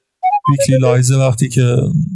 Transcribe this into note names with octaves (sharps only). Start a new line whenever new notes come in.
F#5
G#5
C6
C#5
C5
A#4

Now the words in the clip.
Weekly Lies ه وقتی که